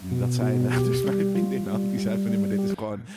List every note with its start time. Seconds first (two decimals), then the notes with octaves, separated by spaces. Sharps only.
0.11 B2
0.41 B2
0.73 G4
1.04 G3
1.35 F4
1.66 G3
1.98 G3
2.28 G3
2.59 G4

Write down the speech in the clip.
dat zei dus mijn vriendin ook. Die zei van, nee, maar dit is gewoon,